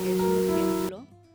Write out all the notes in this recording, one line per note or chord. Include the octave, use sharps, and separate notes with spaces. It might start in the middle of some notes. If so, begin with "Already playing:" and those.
Already playing: F#3 A#4
A#4
E4